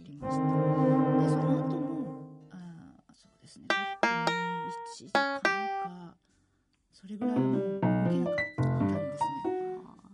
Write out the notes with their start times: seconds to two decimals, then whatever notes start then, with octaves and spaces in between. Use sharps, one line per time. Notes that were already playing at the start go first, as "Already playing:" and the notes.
0.23 D3 D#3 C4
3.70 G4
4.03 A#3
4.27 A#4
5.15 C#4
5.45 G4
7.21 B3
7.36 C3
7.53 G3
7.82 B1
8.05 F3
8.26 D5
8.38 B6
8.58 F1
8.80 G2
8.95 D5
9.21 A#5
9.44 F#4